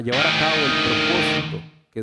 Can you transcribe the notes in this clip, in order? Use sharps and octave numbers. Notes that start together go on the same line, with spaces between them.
D2 D#3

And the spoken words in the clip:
llevar a cabo el propósito que